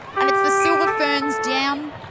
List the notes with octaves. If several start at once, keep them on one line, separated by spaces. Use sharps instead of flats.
G4
A4
A4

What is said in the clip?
and it's the Silver Ferns down